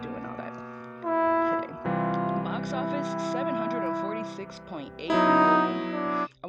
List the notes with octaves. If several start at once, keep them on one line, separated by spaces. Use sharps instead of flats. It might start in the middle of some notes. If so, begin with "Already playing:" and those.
Already playing: B2 A#3
E4
C3 E3 G3 F4
E4
F#3 B3 D#4 E4
D4